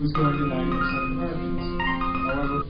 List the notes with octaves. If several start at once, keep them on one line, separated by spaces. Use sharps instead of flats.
F3 D#6
F6
D#6
F3
C4 D#6
F6
D#6
C4
F3
F3
A#5
C4 C6
D#6
C4 D#6
F6
F3 D#6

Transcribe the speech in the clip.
was going to 90% of Americans. However,